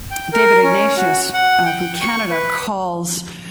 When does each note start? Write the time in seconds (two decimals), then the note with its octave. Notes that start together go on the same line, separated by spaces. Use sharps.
0.11 G5
0.33 A#4
0.63 C#4
0.97 F#4
1.33 F#5
1.66 G5
2.01 C#6
2.31 B4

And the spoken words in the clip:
David Ignatius uh, from Canada calls